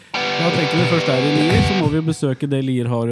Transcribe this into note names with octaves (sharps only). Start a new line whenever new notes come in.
G3 B3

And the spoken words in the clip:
Så da tenkte vi først er i Lier, så må vi besøke det Lier har